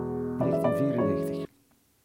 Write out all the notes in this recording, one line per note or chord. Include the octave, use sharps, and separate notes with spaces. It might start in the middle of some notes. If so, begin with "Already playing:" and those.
Already playing: E2 B2 G#3
F#2 E3 G#3 D5
E5
D5
F#2 E3 G#3 C#5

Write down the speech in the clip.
1994.